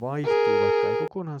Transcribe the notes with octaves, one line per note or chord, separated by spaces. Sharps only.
G#4 A#4